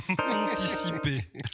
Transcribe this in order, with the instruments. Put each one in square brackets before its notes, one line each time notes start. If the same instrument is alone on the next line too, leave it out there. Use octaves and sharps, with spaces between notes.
[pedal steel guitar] D4 D#4 A#4 C5